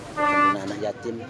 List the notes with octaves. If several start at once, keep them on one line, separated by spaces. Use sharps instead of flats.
D4